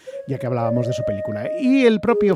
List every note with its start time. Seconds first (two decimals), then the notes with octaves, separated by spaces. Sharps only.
0.07 C5
0.12 C#5
0.62 D5
0.74 D#5
0.85 D#5
0.98 D#5
2.08 G#4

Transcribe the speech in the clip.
ya que hablábamos de su película. Y el propio